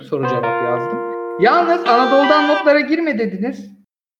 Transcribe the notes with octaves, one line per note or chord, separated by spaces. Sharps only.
B3 C5
F4 A#4
G4
B5